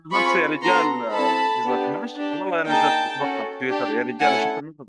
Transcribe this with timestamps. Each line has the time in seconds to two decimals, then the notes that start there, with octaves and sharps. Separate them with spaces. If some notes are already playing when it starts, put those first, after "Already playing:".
0.11 C4 F4 G#4 B5 C#6
0.62 B3 D4 F#4 A4 A#5 C6
1.13 C4 E4 A4 A5 B5
1.65 B3 D4 G4
2.16 D4 G4
2.67 A#3 D#4 G#4 G5 A5
3.18 C#4 F#4 A4
3.70 D4 G4
4.20 A3 C#4 E4 A4 F#5 G#5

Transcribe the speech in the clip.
فانت يا رجال آه، جزء 12 والله نزلت مقطع في تويتر يا رجال شفت المقطع؟